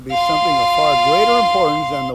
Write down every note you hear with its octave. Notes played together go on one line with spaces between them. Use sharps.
F5 C6